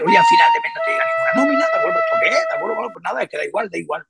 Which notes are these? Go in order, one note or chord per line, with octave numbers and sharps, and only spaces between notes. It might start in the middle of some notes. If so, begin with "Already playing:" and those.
A#5
E5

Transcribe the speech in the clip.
Oye, al final de mes no te diga ninguna nómina, ¿de acuerdo? ¿Esto qué? ¿De acuerdo? Bueno, pues nada, es que da igual, da igual.